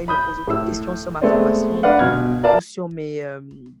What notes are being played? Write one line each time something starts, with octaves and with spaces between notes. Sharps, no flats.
B5 D#6 G6
A2 E6
G#3 A3 B3 C4 D5
D4 B4 D5 F5 F#5
G1 B2 F6 G#6
A#4 B4 D5 E5 F5 A5